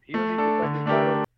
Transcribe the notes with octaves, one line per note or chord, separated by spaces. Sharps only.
A3
D4 A4
D3
A3 D4 G4 A#4